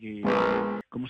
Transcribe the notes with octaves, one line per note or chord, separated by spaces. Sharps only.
A#1 G#3 B3